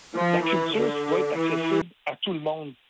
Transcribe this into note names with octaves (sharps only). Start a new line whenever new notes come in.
F3
E3
D3
E3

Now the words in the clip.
la culture, ça doit être accessible à tout le monde.